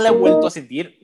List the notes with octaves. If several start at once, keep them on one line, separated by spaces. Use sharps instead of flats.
A#3
D#4